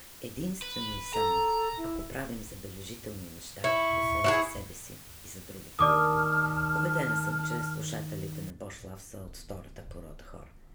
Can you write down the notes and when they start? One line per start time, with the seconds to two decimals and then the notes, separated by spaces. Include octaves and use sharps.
0.62 B4
1.14 A4 A#5
1.77 E4
3.64 E4 C#6
4.24 E4 F#4 G#4
5.79 D#2 D5 A5 D6 D#6 F6